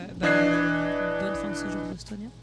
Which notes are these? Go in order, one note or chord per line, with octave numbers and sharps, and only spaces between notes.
E3 D4 D#5 F#6 G#6 C7